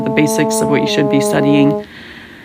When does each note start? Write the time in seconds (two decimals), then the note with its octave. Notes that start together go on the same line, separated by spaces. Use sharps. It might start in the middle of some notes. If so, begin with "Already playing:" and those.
Already playing: A3
0.88 G#3
1.36 G#3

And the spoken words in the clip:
the basics of what you should be studying.